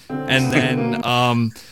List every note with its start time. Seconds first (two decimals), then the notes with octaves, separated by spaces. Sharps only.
0.10 D3 C4
0.27 D2
0.43 D2 B3
0.60 D3
0.77 B2 A#3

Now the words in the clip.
and then. um